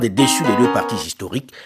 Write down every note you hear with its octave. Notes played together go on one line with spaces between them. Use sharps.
C4 D#4
G#3 B3 B4
B3 C#4 A#4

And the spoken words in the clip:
des déçus des deux partis historiques